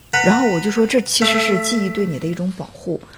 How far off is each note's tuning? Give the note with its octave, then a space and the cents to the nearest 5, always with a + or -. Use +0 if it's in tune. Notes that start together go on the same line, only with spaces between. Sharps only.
B4 +0 F#5 +0 A#5 -30
A3 +0 E5 +30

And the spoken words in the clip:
然后我就说这其实是记忆对你的一种保护。